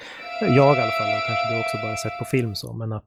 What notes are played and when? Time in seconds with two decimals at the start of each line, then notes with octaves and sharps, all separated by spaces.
0.21 E5 F5 E6 D7